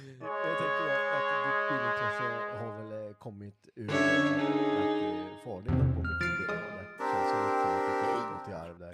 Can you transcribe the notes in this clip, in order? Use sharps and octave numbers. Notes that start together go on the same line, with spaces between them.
G#3 C#5
D3 C#4 D4 C#5 E5
D#4 G#4
E2 C3
F6
F3 F6 A6 C7 D7
G#3 D#6
C4 D4 G4 A#4